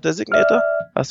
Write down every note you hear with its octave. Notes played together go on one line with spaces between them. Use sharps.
D5 E5 F6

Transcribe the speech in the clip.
Designator. Hast